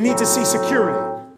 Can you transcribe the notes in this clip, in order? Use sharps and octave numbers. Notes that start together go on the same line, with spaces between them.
A2 F#3 C4 D#4 F#4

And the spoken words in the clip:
need to see security.